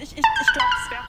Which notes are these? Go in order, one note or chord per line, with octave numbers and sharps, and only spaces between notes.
A5
G6
F#6
B5
F6